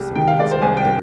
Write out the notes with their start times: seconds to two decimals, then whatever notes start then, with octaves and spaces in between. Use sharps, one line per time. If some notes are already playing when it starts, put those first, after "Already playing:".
Already playing: C2 G3
0.15 D#3 G5
0.28 F5
0.39 G#3 D5
0.51 C5
0.62 C2 G#5
0.77 G5